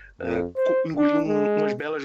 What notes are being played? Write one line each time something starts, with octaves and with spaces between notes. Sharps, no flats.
F2
C5
D4
G#3